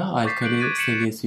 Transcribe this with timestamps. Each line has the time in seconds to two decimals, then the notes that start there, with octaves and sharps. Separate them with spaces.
0.25 C#6 D6 G6 A6 B6 C7
0.42 F#6 G6 D7 F#7
0.60 D6 F#6 G#6 A6 D7 D#7
0.78 B6 C#7 D7 E7 F#7